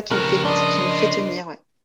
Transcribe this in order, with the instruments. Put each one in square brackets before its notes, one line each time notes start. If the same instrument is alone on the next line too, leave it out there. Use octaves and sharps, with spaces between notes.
[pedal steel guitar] C#3 F3 B4 [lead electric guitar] A3 G4 [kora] A#4
[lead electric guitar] A2 D#5 [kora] D4 [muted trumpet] C6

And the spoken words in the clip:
qui me fait, qui me fait tenir.